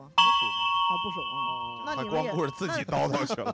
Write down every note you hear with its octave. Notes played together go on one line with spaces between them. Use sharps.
A#5 C#6 E7 F#7 G7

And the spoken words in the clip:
啊不守吗？啊，不守啊。啊，他那你们也光顾着自己叨叨去了。